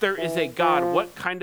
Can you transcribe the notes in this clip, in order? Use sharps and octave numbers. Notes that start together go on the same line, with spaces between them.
E3
F3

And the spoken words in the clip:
there is a God, what kind